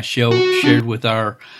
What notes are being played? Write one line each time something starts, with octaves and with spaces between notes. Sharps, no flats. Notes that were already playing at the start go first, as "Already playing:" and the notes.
F#4
D4